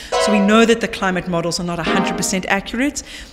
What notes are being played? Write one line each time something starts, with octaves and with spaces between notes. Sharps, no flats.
B4 C#5 E5 F#5 B5 C6
G#3 A#3 C4 D#4 G4